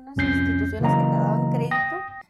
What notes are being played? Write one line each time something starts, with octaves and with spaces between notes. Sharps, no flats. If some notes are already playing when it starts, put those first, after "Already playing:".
C2 F2 C#4 G6 C7
C#3 E3 F#3 A#3 D#5 A#5
G5 D#6 A#6